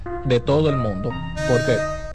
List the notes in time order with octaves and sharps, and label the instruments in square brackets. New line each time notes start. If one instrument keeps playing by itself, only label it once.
[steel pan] F4
[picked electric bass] F#1 F3
[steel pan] D#5
[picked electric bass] C3 E3 C4 [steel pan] A#5
[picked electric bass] D3 [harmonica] D#4
[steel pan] D#5